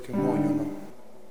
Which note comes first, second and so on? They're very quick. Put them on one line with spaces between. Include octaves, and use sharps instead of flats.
G3 D3 D#4